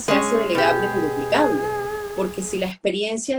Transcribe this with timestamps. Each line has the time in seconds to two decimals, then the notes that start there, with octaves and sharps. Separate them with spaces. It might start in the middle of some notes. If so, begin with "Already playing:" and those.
0.08 G#3 C#4
0.55 B2 G4 G#4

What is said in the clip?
se hace delegable ni duplicable. Porque si la experiencia